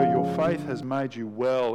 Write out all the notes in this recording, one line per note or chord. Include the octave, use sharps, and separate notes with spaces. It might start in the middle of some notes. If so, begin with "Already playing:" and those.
Already playing: C#3 F3 G#3 F5
F3 G#3 C#4
D3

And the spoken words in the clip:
Your faith has made you well.